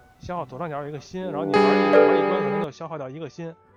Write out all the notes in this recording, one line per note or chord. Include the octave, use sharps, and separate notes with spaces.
G2
G3 G#4
A4 B4 D5